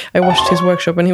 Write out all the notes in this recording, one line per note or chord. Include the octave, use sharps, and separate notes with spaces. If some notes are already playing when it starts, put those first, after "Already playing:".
F#5
A5
C6
C#5